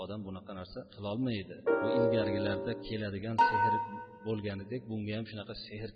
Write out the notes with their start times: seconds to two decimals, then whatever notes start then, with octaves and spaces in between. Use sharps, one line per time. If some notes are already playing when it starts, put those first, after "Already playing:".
1.66 D4 E4 G4 A#4 C#5
3.38 B4 A#5